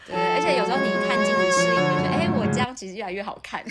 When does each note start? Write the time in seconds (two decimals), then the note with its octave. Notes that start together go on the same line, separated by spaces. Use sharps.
0.13 F3 A4
0.44 F#3
0.74 G#3 C#5
0.95 G#3
1.15 G#3
1.36 F#3
1.57 F3
1.77 D3
1.97 F#2
2.12 G#2
2.28 A2
2.43 C#3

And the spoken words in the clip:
对，而且有时候你看镜子适应，你就觉得，哎，我这样其实越来越好看。